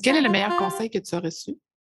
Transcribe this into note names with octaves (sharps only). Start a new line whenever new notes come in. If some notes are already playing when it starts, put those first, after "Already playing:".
F4
F4
F4
G4